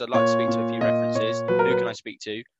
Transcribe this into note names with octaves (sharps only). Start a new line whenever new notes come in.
A#2 C#5
A#2
A#2 D#5
A#2 C#5
F#3 B4
A#4
B4